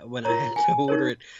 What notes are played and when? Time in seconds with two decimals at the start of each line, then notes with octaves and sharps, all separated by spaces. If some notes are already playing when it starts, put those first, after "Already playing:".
0.25 F4 A#4 C#5 A#5
0.56 G#5
0.88 D#4 A#4 C#5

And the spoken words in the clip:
when I had to order it,